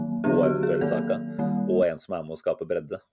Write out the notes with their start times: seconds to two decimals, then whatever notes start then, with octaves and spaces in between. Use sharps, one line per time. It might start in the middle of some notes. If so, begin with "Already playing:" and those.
Already playing: D#3 F#3 A#3
0.24 D3 F#3 B3 D4 G4
0.43 F#4
0.63 G#4
0.81 D#3 F#3 A#3 A4
1.39 D#3 G3 A#3